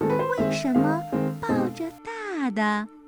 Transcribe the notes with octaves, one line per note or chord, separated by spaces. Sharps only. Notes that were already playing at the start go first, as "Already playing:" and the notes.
D#3 G#3 C4 A4
B4
C5
D#3 G#3 C4 E5
D#3 G#3 C4 F5
D#3 G#3 C4
B2 G#3 C4 D#4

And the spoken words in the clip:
：“为什么抱着大的？”